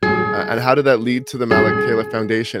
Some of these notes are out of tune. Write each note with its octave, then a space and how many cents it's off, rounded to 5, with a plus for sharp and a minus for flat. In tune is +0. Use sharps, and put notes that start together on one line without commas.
G#4 +35
G#4 +35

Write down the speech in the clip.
uh, and how did that lead to the Malakaila Foundation?